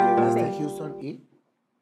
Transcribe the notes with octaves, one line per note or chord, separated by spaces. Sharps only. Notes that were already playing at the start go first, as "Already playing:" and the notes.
Already playing: G3 F4 G4
A#2